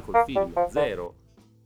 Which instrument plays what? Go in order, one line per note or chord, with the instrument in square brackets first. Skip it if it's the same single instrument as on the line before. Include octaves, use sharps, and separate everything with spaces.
[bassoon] A#3
G3
F3
D3